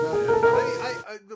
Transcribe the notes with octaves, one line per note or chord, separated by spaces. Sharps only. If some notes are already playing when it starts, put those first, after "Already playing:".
Already playing: A#4
G#4
A#4
A4
A#4
B4